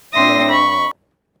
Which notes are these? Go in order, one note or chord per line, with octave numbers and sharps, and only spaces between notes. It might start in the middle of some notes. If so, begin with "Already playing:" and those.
C4 D4 E5 C6 D#6 A#6
B5 C#6